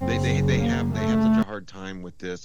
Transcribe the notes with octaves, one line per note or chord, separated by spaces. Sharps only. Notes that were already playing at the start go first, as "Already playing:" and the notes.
Already playing: F#1 F#2 C#3 C4
A#3
A3